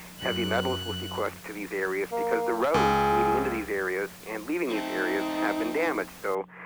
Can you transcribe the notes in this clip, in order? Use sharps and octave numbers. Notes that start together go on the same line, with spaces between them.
F#2 F#6
A#3
C#2 G#4
A3 C4 D#4